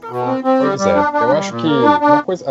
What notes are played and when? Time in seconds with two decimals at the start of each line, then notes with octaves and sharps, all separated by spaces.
0.10 B2
0.26 C4
0.44 C4
0.61 G3
0.78 G3
0.95 D4
1.13 D4
1.30 G3
1.49 A#2
1.66 A#3
1.83 D4
2.00 D4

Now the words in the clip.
tava falando disso. Pois é, eu acho que uma coisa,